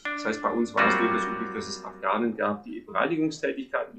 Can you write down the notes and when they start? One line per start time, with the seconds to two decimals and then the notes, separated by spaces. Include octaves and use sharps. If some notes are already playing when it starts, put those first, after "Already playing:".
0.05 D4
0.77 F#3 G3 A#3 C4 F4 F#4